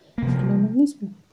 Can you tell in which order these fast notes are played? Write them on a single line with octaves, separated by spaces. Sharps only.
A#3 C3 F3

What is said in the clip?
en uno mismo,